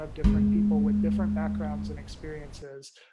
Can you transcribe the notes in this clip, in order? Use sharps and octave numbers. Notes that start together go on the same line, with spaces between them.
E2 G#3